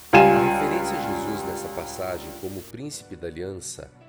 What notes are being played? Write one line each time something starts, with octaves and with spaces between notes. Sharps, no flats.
C#2 G3 F4 G#5 E7